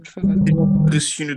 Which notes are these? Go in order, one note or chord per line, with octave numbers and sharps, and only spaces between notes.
G3
D#3
G3
D#3